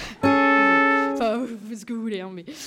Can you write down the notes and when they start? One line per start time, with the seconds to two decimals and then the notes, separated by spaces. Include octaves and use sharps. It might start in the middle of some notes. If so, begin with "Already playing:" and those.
0.23 C#4 G#4 A4